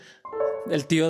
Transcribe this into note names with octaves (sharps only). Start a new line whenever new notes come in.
C6
A4
C#5